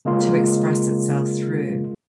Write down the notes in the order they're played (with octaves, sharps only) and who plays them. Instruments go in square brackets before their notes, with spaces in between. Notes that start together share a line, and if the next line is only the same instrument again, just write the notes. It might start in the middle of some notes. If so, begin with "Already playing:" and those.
[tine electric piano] C#3 G#3 A#3 F4